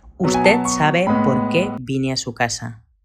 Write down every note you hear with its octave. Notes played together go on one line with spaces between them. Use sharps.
B2 F#3 B3
G#5
A5
C#6
A2 G#3 B3 B5